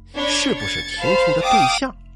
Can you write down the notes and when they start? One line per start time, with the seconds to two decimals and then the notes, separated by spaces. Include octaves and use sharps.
0.16 D4 C#5 B5
0.56 G#6 A6 C#7
0.98 C5 F5 A5 B5
1.40 F5 G5 A5 D6 D#6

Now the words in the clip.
是不是婷婷的对象